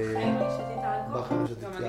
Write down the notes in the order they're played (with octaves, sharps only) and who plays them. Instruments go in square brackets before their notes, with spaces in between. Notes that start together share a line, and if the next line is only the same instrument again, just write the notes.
[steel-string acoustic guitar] G5
C3 A3 C4 F5
D5
F5
G5
D3 F3 D4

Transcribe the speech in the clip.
בחיים לא שתית אלכוהול? בחיים לא גם שתיתי אני.